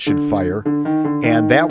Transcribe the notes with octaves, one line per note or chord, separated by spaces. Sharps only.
D3
D3
D#3
D3
D#3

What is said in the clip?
should fire. And that